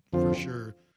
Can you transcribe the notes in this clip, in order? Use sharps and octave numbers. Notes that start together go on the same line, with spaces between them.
F2 D3 F3 C4 F4